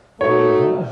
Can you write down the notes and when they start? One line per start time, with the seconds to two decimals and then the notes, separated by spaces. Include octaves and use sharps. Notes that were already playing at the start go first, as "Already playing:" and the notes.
0.21 A3 D#4 F#4 A4 C#5